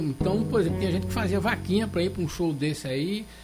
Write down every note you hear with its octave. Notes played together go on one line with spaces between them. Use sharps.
F#1 D#3 G#3 B3
A1 F#2 F#3
F#1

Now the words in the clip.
Então, por exemplo, tinha gente que fazia vaquinha para ir para um show desse aí,